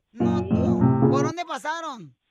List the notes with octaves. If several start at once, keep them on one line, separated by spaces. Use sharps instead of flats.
F#2 A#2
F2 A2
F#2 A#2
A2 C3
A#2 C#3